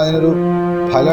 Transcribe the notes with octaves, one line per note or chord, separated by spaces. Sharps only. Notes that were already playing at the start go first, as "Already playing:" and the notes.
F3